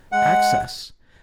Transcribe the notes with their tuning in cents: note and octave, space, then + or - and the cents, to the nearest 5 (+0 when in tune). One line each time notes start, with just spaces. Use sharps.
G#3 +0 F#5 +0